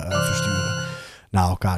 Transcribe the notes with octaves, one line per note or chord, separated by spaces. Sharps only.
G2 C3 E3 C5 D5 D6 F6 F#6